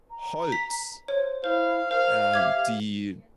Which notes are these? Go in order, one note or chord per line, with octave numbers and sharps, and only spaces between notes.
A#5
B6
C5 C#5
E4 C5 F5
A#4 C5 F5
G4 E5 D6 G#6